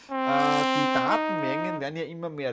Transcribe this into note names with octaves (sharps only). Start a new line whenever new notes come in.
C4
D#4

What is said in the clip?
äh, die Datenmengen werden ja immer mehr.